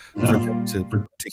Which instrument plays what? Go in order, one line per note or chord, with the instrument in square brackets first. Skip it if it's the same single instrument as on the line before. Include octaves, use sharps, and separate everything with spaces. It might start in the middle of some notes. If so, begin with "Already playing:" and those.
[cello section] A#2 G3 A#3 F4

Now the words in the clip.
no. to, to,